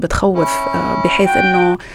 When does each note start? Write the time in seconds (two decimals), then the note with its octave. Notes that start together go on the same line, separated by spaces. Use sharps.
0.35 C#4 E4
1.24 F#4 G5